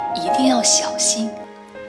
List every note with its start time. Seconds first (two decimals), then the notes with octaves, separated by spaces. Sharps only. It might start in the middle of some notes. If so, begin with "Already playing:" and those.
Already playing: G#5 A#5
0.10 F5
0.28 G#5
0.44 D#5